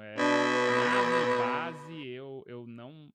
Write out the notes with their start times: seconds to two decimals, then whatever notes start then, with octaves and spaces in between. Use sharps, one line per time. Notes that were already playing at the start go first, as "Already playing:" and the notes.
0.18 B2 D4
0.55 B4